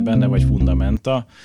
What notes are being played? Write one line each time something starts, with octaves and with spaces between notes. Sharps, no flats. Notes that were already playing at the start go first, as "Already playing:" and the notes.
Already playing: A#3
C3
C2
C2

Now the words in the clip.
benne, vagy fundamenta,